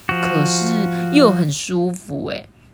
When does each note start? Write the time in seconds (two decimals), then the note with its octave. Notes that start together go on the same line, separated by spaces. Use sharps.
0.09 F3 F#4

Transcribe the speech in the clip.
可是又很舒服哎。